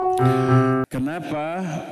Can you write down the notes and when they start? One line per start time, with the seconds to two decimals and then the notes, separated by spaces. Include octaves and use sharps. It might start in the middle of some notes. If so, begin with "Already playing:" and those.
Already playing: F#4
0.19 C3
0.48 C3